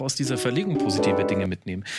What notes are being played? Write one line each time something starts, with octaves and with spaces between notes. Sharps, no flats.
D#4 F#4
C#4 D4 G4
G#3 F4 G4 A4 B4 D5